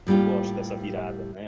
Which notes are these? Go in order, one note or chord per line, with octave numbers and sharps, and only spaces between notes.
A2 G3 A#3 F4 G4